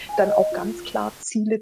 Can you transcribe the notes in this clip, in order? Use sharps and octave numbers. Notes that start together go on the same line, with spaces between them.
G#5
D#5
F4
F#7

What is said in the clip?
dann auch ganz klar Ziele